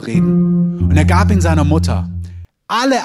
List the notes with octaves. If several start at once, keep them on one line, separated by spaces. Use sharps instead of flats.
F3
F2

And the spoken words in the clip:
reden. Und er gab ihn seiner Mutter. Alle